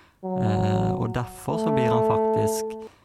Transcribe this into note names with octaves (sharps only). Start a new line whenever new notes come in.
F#3
A3